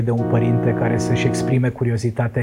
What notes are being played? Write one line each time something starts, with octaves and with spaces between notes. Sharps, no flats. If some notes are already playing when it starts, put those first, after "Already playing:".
A#2 F3 A#3 D#4 F#4